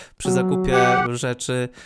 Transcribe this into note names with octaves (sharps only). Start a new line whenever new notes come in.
F#3
G4 F#5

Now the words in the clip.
przy zakupie rzeczy